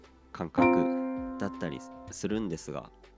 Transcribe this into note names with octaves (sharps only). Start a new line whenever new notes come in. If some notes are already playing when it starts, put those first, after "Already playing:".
C4 F4 A#5 D7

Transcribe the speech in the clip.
感覚だったりするんですが